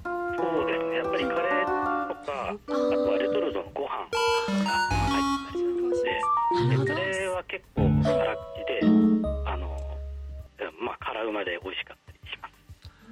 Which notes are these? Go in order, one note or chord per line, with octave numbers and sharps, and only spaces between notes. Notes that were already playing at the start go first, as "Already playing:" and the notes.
F4
E3
C#5
E5
G4
F5
C5
D4
F#4
F5
D4 B4 D5
A#4 A5 B5
G3
A#5 F#6
A1 G2 G#5
C#4 C#6
F4
F4
B4
A5
D6
A#5
F4
C3
G4
A#6
A#1 F2 G#2 D3 A3
B4 C#5 E5
F#3 G#3 A3 D#4
C#2 D#5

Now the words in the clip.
そうですね。やっぱりカレーとか、はい、あとはレトルトのご飯とかが入ったりするのででカレーは結構辛口で、はい、あのまあ辛うまで美味しかったりします